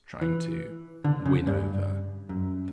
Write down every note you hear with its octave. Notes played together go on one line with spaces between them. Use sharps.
E3
D3
C#3
G2
F#2